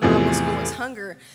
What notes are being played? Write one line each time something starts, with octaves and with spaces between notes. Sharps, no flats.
E2 A2 C3 E3 F3